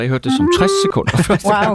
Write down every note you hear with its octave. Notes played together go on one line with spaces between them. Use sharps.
C4
D4
F4
G4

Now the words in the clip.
Jeg hørte det som 60 sekunder første Wow.